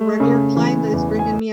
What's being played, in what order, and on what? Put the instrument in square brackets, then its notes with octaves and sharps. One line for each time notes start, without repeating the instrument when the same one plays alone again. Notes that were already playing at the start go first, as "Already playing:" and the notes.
Already playing: [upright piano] A3
C#3
E3
E2
G#5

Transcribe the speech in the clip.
regular client that is bringing me